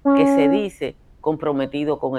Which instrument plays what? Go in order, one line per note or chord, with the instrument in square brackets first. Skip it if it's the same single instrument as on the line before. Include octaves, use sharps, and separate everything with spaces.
[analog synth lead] C#4